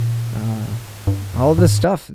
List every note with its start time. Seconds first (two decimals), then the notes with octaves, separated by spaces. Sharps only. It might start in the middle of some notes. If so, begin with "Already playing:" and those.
Already playing: A#2
0.82 G#2
1.07 G2
1.33 F2
1.58 G#2